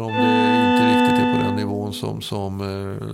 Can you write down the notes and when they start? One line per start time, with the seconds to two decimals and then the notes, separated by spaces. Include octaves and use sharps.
0.11 B3 A5